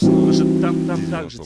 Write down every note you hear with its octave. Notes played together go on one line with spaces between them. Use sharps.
E3 G3 C4 D#4 F#4